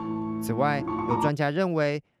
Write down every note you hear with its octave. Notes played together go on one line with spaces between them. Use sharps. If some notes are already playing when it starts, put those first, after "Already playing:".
Already playing: A2 E3 A5 C#6
A2 F3
A5 C#6
A5 C#6
A#5 D6